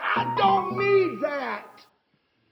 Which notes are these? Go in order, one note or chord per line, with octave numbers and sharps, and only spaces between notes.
B2 A#5
B5
G3 C6
C#6
B2
D#6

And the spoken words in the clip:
I don't need that.